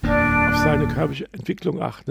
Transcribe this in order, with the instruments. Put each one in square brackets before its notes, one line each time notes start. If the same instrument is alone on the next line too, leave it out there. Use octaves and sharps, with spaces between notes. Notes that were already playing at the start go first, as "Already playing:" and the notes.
[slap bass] D#1 F2 A#3 [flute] D4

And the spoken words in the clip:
auf seine körperliche Entwicklung achten.